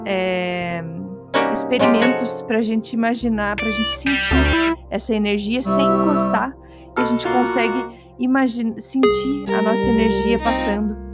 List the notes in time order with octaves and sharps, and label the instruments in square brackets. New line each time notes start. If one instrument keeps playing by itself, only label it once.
[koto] G3 A#3 C#4 D#4 F#4 G4
F#3 G#3 D#4 F4 G4
F3 F#4 A4 C#5 G#5
[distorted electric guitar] D5
G3 G4
[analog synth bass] D2
E4
[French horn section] C3 E4 [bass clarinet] G3 [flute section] E5 C#6 E6
[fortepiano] B2 A4 F6
[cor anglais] A#3 [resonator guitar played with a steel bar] F4 [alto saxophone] F#4
[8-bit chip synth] G#4
[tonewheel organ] G3 [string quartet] A#4
[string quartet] C4 D#4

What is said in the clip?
É, experimentos para a gente imaginar, para a gente sentir essa energia sem encostar e a gente consegue imaginar, sentir a nossa energia passando